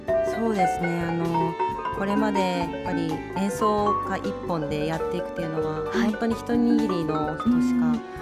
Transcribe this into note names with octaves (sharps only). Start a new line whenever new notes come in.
F#4 E5
F#4
F5
F#4
F#5
C5
C5 G5
C5
G#5
F#4
A#5
F#4
F#4 A#5
A4
B5
A4
B5
C#4
F#4 A#5
C#4
A5
C#5
A5
C#4
F#4 G#5
F#4
A5
B4
C6
F#4
F#4 C#6
F#4
B4
F#4
C#5
C#5
A#4
C#5
C#5
A#4
A#4
F#4
C5
A4
D4
D4
F#4 D6
A4
E6
C5
D#6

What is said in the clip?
そうですね。あのこれまでやっぱり演奏家一本でやっていくっていうのは、はい、本当に一握りの人しか